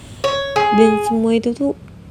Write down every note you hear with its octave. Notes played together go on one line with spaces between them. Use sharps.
C#5
G#4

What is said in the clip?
Dan semua itu tuh